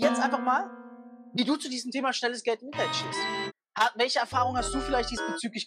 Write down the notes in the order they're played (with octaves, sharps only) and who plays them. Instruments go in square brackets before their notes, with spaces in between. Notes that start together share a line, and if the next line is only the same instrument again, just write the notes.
[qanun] A#3 B3 C5
[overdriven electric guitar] A2 C3 [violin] D#4 D#6
[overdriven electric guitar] C#2 B5 [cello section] A3 E4 G4 [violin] B6
[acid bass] G2 [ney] C5
[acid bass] F1 [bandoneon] G3 D#4 A#5 [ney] G4 [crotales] E6
[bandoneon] D5 F#5
[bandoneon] D#4 B4 C#5 [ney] E4 [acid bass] G#4 [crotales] F#6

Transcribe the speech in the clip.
jetzt einfach mal, wie du zu diesem Thema schnelles Geld im Internet stehst. Hat, welche Erfahrungen hast du vielleicht diesbezüglich